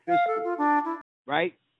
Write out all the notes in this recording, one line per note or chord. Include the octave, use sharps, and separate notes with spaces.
F5
A4
F4
D4
E4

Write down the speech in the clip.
fiscal, right?